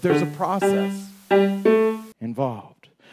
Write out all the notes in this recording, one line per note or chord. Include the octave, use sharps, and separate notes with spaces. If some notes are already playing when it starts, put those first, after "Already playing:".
D3
G3
G3
A3